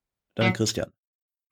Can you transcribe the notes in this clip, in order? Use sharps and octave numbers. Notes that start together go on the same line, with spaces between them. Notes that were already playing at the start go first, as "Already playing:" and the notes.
F#3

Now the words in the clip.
dann Christian.